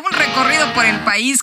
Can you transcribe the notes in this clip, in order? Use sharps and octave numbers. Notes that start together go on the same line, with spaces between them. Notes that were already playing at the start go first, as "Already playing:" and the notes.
A#3 G#4
D#2